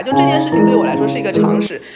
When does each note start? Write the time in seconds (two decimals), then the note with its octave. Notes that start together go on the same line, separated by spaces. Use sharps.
0.11 C#3 D4
0.32 D#4
0.52 E3 G#3 E4
0.73 E4
0.93 C#3
1.34 E3 G#3